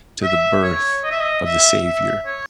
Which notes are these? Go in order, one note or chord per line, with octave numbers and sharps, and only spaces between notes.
E5
C#5
D#5
E5
D#5
E5
E5
C#5